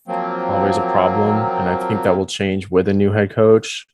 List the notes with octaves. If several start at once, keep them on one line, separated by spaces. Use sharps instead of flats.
F3 F#3 A#3 C4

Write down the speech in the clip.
always a problem. And I think that will change with a new head coach.